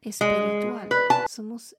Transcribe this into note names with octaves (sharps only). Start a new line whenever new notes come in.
G#3
B4
A5